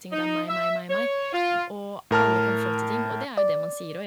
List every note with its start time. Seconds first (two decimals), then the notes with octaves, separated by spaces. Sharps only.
0.12 D#4
0.48 E5
0.89 C#5
1.33 F4
2.11 A2 A#4 A5 F6
3.37 D5